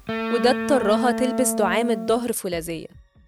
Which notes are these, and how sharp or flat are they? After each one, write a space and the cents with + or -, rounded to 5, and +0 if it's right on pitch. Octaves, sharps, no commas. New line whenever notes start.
A3 +40